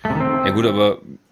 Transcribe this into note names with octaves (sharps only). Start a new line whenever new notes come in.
A3
C3
D#3
C4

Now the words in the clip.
Ja gut, aber